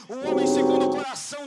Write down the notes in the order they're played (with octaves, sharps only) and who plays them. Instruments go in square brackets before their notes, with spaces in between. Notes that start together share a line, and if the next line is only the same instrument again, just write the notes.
[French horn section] D2 G#2 F#3 B3 C4 G4